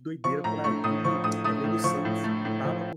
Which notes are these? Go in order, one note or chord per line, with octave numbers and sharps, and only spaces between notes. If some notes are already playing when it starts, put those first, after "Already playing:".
F3 C#6
A2 A#5
A3 C#6
A2 D#6
F3 C#6
A2 D#6
A3 D#6
A2
F3 C#6
A2
A3
A2
F3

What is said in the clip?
doideira por aí. É vendo o Saints, que tava com